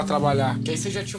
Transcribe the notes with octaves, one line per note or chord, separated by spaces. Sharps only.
G3
G3
C#3
A#2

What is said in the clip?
a trabalhar. Que aí você já tinha